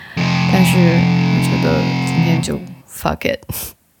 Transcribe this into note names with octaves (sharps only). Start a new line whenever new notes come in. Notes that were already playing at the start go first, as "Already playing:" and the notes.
F2 C3